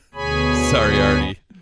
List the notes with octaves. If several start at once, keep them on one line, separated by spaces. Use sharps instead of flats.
D2 B2 G#4 C#5 G#5 B5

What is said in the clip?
Sorry, Artie.